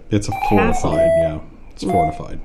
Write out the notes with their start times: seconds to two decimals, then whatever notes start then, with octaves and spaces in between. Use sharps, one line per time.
0.32 G5
0.42 G#5
0.52 G5
0.71 F#5
0.92 E5
1.89 F5